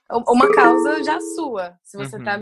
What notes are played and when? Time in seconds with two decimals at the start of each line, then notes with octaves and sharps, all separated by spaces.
0.43 G#4
0.50 A4
0.57 G#4
0.64 E4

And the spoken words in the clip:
uma causa já sua, se você está uhum.